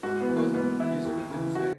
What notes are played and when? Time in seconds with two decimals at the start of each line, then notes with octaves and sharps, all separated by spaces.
0.03 G#2 F#4
0.20 B3
0.29 E3
0.37 A#3
0.53 G#2 B3
0.80 E3 E4
1.05 D#2
1.30 C#3 E3
1.55 F#4